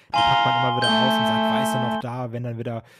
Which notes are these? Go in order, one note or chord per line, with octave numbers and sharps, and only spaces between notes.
F5 G#5 A#5 C6 G7
A3 E5 G6 G7